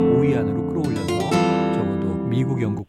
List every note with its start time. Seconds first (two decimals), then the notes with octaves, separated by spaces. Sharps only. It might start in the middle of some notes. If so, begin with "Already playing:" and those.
Already playing: F2 D3 A3
0.84 D4
0.96 E4
1.08 F4
1.20 G4
1.31 F2 E3 G3 F4 A4